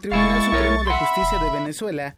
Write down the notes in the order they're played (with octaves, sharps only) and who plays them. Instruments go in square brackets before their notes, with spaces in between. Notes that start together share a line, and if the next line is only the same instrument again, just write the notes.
[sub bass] E1 [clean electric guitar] G#3 E4 F5 [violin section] C#6 A6
[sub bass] B1 [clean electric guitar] E4 A#4 C#5
[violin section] E5 B5 [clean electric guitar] F#5 C6
[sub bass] E1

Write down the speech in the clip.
Tribunal Supremo de Justicia de Venezuela